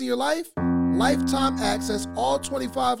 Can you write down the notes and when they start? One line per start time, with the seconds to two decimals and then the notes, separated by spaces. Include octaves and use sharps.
0.57 F2 C4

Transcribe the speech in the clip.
in your life. Lifetime access, all 25